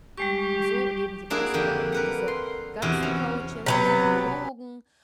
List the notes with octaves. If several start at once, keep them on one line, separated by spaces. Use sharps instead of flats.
G3 G#3 G4 C#6
A#3 D4 E4 F#4 G#4
F2 D3 D4 G4
A#4 B4 F#5
C6
E2 C3 E4 F#4
C#4
C3 F#3 B3